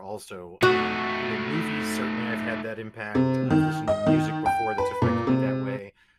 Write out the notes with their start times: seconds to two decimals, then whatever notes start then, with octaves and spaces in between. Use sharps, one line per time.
0.63 A3 D#4 F#4
3.15 C3
3.50 D#3
3.88 D#5
4.07 D#3
4.46 G5
4.78 B4
5.02 A#2
5.27 C3